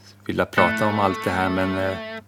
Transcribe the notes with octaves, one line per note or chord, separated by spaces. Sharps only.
A2 A3 A4 F#6